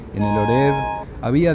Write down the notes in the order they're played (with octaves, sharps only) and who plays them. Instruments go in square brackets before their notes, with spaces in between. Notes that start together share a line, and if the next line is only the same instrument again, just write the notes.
[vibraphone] D#5 A#5 C6 [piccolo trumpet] G#5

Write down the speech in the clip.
en el Horeb había